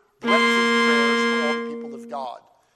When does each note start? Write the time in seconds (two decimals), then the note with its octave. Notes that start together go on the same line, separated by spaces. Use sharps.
0.25 A#3 C6